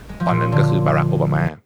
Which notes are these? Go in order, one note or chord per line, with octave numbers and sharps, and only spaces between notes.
G#3
F3
A#2
C#4
D3